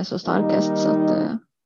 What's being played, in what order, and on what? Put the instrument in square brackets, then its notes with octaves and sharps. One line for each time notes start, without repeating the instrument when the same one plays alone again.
[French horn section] D#3 G3 A#3 D#4